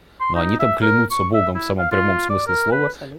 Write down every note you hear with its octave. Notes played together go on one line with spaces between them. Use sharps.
C6
D#4
E5
A#4
C#6
E5
E4
F5
F4
D5
A#4
B4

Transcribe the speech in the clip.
но они там клянутся Богом в самом прямом смысле слова, Абсолютно.